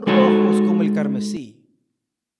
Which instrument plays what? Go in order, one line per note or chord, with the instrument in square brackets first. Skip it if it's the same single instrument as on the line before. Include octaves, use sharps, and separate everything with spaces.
[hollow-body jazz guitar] G#3 D#4 F#4 A4 C#5